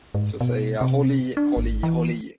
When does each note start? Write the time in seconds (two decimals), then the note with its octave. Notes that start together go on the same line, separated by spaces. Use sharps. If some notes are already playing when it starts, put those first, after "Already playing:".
0.15 G#2
0.41 B2
0.81 C3
1.37 D4
1.57 G#1
1.83 E3